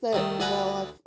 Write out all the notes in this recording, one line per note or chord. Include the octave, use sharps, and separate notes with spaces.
C2 D#3 A3
D2 D3 B4 G#5 A#5 B5